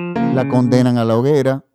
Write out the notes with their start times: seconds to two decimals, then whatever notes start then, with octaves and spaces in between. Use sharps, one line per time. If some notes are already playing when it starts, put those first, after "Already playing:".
Already playing: F3
0.16 C#3 A#3
0.38 C#3